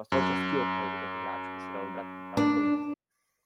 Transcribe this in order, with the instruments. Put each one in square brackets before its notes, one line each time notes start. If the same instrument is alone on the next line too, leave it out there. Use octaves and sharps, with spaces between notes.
[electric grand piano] F#2
[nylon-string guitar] D4